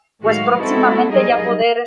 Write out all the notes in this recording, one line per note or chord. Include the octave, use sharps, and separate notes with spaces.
A2 D#3 F#3 G#3 F#4 F5
G#3 C4 D#4 E4 F#4 A4
F#3 G3 D#4 G#4 A#4 D#5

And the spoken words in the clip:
pues próximamente ya poder